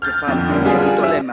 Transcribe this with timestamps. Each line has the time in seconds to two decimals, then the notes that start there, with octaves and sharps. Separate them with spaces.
0.02 F6 G6 A6
0.27 F2 D3
0.49 D3 G3 A#3 C#4
0.65 G3 B3 D4 F4 F#4 G#4
1.03 E5 E6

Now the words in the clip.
κεφάλαιο. Γιατί το λέμε